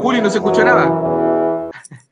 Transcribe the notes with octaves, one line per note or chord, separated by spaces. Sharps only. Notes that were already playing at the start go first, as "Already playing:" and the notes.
Already playing: E2 C#3 E3
B3
F#2 E3 F#3
E3
E2 B2 E3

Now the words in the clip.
Julio, no se escuchó nada.